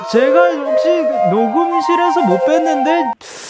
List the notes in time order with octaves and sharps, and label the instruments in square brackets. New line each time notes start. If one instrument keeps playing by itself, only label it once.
[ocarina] A#4
C5
D#5
D#5
D#5
F5
G5
G5
C6
A#5
A#5
G5
F5
C5
C5
F5
G5
A#5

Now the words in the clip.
제가 혹시 그 녹음실에서 못 뵀는데,